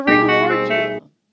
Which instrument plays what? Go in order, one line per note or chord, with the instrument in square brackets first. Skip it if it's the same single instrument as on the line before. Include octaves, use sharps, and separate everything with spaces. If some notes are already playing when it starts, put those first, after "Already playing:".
[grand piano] B2 G3 A#3 D#4 G#4 [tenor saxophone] G4
[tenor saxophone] F#4
C4
A3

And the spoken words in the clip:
reward you.